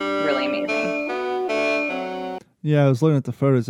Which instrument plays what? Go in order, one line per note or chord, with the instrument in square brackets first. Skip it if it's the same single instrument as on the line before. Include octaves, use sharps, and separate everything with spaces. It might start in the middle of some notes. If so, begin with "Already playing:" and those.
Already playing: [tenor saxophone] G3 [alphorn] D4
[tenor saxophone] A3 [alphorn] D4
[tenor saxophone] B3 [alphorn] F#4
[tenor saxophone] A3 [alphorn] D4
[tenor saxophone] F#3 [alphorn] C4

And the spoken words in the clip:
really amazing. Yeah, I was looking at the photos.